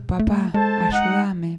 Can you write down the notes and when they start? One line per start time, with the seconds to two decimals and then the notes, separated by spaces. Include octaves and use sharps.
0.19 A3
0.54 G#3 A4 C5 A5
0.92 D#4 F#5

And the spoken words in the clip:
papá, ayúdame,